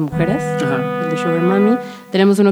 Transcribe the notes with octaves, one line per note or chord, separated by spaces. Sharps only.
D#3 G3 B3